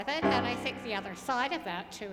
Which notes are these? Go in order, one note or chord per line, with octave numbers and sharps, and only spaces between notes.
C2 G2 G4 E5 G#5